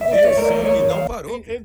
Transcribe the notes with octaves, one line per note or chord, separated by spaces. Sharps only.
E5
D5
C#5
A3 A#4
E2
C#5
E2
F5